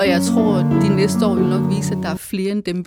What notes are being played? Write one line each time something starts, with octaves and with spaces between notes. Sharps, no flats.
F#2 C#4
A#3
D4
D3
F#2 E4
F#2
A#3
D3 F#4
F#2
F#2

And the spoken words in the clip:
og jeg tror, de næste år vil nok vise, at der er flere end dem,